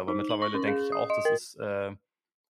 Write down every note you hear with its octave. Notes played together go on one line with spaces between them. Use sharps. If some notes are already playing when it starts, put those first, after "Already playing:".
D#4
F#7
C#6
C#4
G#4
D#6
D#5
A#4